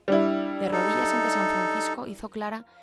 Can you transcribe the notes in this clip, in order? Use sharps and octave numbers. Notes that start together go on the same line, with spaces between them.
G3 D4 E4
D#4 A4